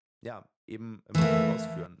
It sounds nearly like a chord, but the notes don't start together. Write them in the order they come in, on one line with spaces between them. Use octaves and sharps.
E3 A3 A#3